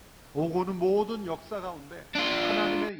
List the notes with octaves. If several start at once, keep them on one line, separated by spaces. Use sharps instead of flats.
D4 F4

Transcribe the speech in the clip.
오고는 모든 역사 가운데 하나님의